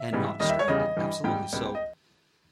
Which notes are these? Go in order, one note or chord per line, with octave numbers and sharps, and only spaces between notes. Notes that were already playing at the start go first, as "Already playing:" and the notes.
Already playing: E5
G#2 E3 G3
D#2 D#3 G3 D#5
E5
C#5
E2 C#3 E3 G3 D#5
G2 E3 G3
G#2 G3 G5
C#2 B2 G3
D#5